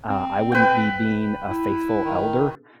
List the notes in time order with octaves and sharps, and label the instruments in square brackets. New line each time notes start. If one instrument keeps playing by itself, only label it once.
[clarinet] C4
[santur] B4 G5
[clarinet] E4
[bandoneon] D#3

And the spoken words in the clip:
Uh, I wouldn't be being a faithful elder